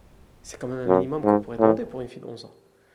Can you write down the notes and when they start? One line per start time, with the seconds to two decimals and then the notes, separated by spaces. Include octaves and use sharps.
0.87 F#2
1.24 G#2
1.59 A2